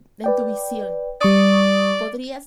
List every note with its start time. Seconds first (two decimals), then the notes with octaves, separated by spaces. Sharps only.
0.24 B4 D5 G5
1.21 G3 D5 C#6 D#6